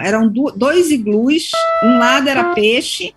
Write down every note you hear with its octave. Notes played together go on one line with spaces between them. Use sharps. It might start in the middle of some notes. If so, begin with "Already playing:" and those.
E5
F4